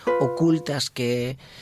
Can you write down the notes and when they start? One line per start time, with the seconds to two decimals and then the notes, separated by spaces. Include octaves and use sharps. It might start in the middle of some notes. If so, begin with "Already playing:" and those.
0.07 F4 B4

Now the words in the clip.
ocultas que,